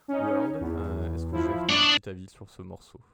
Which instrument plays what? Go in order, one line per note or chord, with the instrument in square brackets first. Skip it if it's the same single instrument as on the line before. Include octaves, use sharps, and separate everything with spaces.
[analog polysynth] C#4 D#4
E2
F3 E4
[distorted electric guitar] D4 D5 [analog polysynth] C#6 D#6